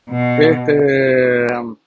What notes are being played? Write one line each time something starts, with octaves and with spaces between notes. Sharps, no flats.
B2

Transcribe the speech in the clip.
Este,